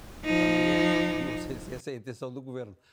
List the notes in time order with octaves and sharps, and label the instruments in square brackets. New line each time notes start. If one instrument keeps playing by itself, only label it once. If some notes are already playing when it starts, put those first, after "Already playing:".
[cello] F3 D#4